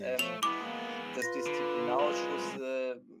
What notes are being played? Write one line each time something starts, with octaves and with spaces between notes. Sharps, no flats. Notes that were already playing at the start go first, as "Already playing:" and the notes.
F3 A3 C#5 F7
G#3 B3 E4 D6
A#3
F4 B4 A#6
D3
C2 G#3